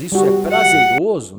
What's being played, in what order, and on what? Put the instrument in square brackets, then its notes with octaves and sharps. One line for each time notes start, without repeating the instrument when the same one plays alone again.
[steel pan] G3 F#4
[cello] F#5